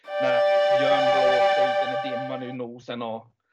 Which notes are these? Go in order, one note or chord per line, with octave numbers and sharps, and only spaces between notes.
D5 G5